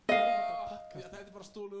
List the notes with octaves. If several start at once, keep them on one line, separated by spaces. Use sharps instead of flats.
D#5 F5